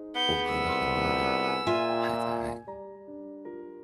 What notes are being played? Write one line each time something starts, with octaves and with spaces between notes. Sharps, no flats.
B3 G6
C2 E6
A#2 F4 E5 G#5